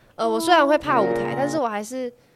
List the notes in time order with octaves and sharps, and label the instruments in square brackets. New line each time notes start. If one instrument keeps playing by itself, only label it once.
[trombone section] E4
[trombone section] A#2 [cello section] C#3 A#4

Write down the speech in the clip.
呃，我虽然会怕舞台，但是我还是